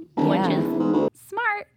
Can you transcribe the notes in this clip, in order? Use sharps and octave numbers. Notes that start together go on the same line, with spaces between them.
E1
G1
F1
E2
G#2
D2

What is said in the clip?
Yeah. Which is smart.